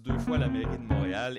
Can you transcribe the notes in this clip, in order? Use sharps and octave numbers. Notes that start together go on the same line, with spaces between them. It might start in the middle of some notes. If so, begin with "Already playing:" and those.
F1 A#3
B3
D#2 C#3
C4
E1
D#2 C#3 C#4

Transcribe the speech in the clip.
deux fois la mairie de Montréal